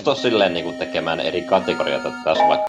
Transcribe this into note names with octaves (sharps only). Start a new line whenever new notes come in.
C4 D#5
B3 A#5 F6
C4 D#5 E5 G#5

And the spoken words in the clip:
tuossa silleen niin tekemään eri kategorioita, että tässä on vaikka